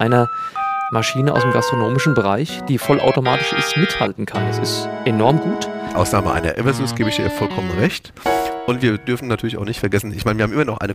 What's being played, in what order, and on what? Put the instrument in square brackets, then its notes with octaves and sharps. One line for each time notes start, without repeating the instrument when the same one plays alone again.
[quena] E6
[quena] G5 [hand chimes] D#6
[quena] E5
[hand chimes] B4 C6 G6 [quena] G#5
[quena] A#5
F6
[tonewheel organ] F#3 B3
C#5 E5 G5 C6
G4 A#4 F5 G5 G#5 D#6
[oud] A2 F#4 [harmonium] G#3 E4 F#5
[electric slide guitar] A#2
D4
F#3
[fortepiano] E4 A#4 C#5 F#5 G#5